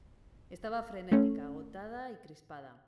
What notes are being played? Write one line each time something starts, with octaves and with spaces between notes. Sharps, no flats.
A3 C#4